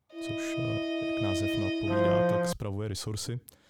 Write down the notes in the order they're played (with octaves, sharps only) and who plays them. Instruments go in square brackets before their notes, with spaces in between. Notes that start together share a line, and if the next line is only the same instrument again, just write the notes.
[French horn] E4 [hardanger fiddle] D#5
[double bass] F3 [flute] C5